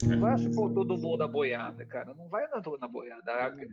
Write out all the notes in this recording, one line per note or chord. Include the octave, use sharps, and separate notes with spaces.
A#2 D#3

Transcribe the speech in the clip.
Não é, vai se pôr todo mundo na boiada, cara. Não vai na, na boiada.